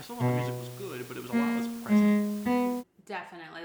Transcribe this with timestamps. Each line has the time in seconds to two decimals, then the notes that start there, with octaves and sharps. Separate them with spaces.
0.21 B2
1.33 A#3
1.89 G#3
2.46 B3